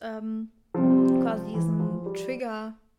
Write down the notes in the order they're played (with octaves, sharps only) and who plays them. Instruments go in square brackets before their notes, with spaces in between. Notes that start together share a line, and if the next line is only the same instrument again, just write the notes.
[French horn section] C3 G3 C4 [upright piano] F3
[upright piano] E3
F3
G3